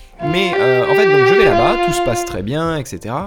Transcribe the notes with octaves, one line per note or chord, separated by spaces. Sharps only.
F4
G4
G4
F4